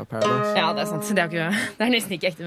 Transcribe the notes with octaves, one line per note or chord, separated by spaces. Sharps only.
G#3 D#5